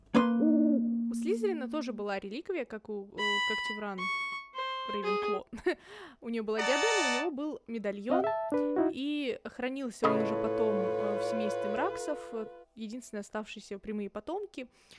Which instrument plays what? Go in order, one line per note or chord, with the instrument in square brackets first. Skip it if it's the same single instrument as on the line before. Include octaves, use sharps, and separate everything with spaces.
[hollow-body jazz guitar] A#3 B4 C6
[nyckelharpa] B5
C#6
C5
G#4
[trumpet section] D5 D#5 F#5 A5 A#5
[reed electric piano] C4 D#5 F5 F#5
E5 A5
D4 B4
D#4 E4 F#4
[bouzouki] A2 [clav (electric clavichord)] C#3 D#5 [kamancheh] F4 B4 [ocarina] C#5